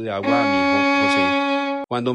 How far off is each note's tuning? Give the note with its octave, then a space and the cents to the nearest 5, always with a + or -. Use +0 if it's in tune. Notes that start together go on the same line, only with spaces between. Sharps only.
C#4 +15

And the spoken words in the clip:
de agua a mi hijo José. Cuando